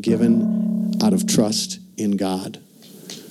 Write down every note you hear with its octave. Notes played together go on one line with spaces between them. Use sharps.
F#3 A3